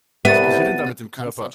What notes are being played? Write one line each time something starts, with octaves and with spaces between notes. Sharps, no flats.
C2 B3 G4 E5 A6 D#7